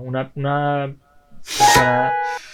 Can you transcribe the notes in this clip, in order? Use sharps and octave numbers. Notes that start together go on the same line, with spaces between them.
G#5
A#5
B4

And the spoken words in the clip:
una, una persona